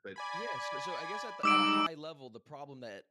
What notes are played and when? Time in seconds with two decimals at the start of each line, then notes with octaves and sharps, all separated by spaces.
0.16 D5 G#5 B5
1.43 G3 G#3 D#4 D6 E6 D7